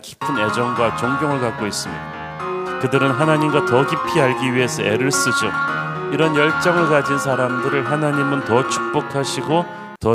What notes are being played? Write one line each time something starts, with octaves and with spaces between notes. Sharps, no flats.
C#3 A#5 C#6
C#6 F6
G#3 C6 D#6
A#5 C#6
D#2 C6 D#6
D#2 C#6 F6
C#3
G#3
D#2
D#2
F#3 C6 D#6
C4 D#6 F#6
A#2 C#6 F6
C6 D#6
A#2 A#5 C#6
A#5 C#6
F#3 C#6 F6
F6
D#6 F#6
C4
C#6
C6
A#2 A#5
G#5 C6
A#2
D#3
F#3
C#4 C#6 F6
C#6 F6
D#2
C#6 F6
D#3 D#6 F#6
F#3
C#4 A#5 C#6
C#6 F6
D#2 C#6 F6
D#6 F#6
G#3 C#6 F6
C4 C#6 F6
A#2 D#6 F#6
C#6 F6
A#2
D#6 F#6
G#3 D#6 F#6
C4 C#6 F6
A#2 F#6
F6
D#6
A#2 C#6 F6
C#3
F3
G#3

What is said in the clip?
깊은 애정과 존경을 갖고 있습니다. 그들은 하나님과 더 깊이 알기 위해서 애를 쓰죠. 이런 열정을 가진 사람들을 하나님은 더 축복하시고 더